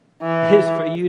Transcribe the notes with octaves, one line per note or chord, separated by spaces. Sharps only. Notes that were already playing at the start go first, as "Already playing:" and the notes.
E3